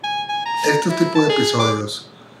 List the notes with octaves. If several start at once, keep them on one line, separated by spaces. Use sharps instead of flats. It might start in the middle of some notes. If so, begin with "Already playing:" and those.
G#5
G#5
A#5
E4
A5
G#4
D6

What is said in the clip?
estos tipos de episodios